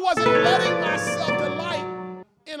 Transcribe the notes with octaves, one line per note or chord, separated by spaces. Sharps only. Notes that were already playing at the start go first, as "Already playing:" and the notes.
A4
B4
C#5
F3 D5
D5
G#2 C#5
D5
F#3 D5
F#3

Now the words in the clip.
wasn't letting myself delight in